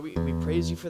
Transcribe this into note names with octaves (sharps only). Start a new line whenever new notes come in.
E2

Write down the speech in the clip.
we, we praise you for